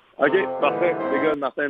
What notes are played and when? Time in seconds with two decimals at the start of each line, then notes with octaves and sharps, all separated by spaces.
0.22 F2 C3
0.59 A#2 D3 E3 G3 G#3 B3
0.98 G#1 A2 C4 E4 C5